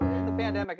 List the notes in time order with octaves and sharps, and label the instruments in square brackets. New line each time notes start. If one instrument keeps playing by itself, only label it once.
[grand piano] F#2